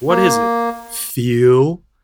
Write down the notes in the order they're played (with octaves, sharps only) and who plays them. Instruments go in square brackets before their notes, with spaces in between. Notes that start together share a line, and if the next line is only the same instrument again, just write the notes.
[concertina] A#3